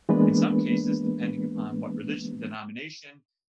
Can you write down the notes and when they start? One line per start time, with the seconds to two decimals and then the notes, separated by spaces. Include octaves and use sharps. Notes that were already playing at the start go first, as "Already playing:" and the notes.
0.09 E3 G#3 A#3 B3 D4 B4